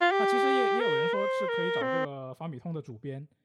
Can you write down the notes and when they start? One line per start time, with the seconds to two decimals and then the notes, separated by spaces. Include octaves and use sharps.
0.01 F4
0.11 G4
0.80 A#4
1.14 C5
1.49 A#4
1.82 C4